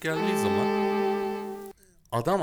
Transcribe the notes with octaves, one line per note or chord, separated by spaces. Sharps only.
G#3 G4 A4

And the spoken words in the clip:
geldiği zaman adam